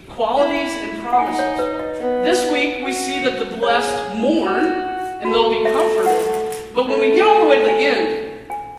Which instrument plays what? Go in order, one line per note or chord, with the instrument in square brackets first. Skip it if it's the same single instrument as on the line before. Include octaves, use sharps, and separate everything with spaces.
[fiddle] E4
[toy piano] F#5
[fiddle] D#4 [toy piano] G#5
[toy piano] C#5
B4
D#5
[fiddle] B3
F#4
[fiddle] G#4 [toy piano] C#5
[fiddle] F#4
[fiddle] A3 [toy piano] F#4
[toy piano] E5
F#5
[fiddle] A3
[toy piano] G#5
G#5